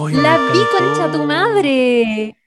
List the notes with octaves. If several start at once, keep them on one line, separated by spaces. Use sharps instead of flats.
A#4 D5